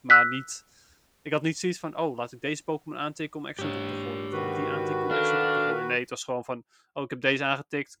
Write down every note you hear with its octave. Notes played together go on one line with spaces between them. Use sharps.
E6 F#6 B6
G#2 D4 G4 C#5
D#3 F#4 B4
D4 A4 D5 F5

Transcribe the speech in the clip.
Maar niet... Ik had niet zoiets van, oh, laat ik deze Pokémon aantikken om excellent op te gooien. Of laat ik die aantikken om excellent op te gooien. Nee, het was gewoon van, oh, ik heb deze aangetikt.